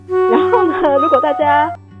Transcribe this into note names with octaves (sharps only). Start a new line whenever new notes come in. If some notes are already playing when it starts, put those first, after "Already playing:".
F#4
D#6
F#5
F5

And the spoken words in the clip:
然后呢，如果大家